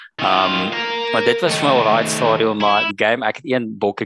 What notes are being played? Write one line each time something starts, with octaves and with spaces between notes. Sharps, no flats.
D#3 F4
A#4 F5
D#3 A3
E4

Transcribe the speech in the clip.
Um maar dit was vir my 'n right stadium maar die game ek het een bokke